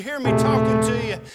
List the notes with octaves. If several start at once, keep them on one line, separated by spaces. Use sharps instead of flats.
D#1 C3 A3 G#4